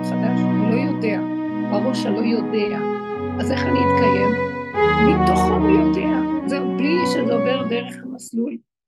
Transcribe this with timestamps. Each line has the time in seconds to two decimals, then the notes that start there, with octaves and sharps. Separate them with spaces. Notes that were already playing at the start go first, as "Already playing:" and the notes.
Already playing: B2 F#3 B3 D#4
1.06 D#4
1.48 B2 G#3 B3
2.30 G#4
3.13 F#2 C#3 B3
3.53 B4
4.77 D#2 D#3 F#3 G#4
5.18 F#4
5.60 D#4
6.01 D#4
6.43 B2 F#3 C#4 F#4
6.83 B4
7.25 C#5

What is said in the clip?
החדש, הוא לא יודע, הוא הראש הלא יודע. אז איך אני אתקיים? מתוכו הוא יודע, זהו, בלי שזה עובר דרך המסלול